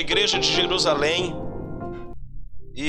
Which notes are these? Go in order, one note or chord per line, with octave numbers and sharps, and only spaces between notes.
C2 A4
C3 D#3 G4
C2 F4
C3 D#3
G1
F2 C3 D#3
G1
F2 C3 D#3
A#1 F4